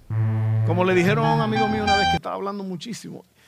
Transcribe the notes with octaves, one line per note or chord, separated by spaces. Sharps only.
A2
A#2 F#5
D3
D#3 G#5
D3
B2
B2 G5
F#2
E2 G5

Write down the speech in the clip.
Como le dijeron a un amigo mío una vez que estaba hablando muchísimo